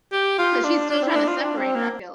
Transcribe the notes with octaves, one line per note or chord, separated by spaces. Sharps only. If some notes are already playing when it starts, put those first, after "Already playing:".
G4
F4
D4
D4
C4
E4
D4
F4
D4
C4
A#3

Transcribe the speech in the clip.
Because she's still trying to separate it. I feel